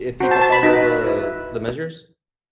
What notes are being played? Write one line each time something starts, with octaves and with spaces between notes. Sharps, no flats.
F#4 C5
A5
A5
B5
D#4 F#4 B4
E4 B4